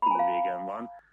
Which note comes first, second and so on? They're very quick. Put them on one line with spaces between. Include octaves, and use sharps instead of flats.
B5 A#5 G#5 C5 F5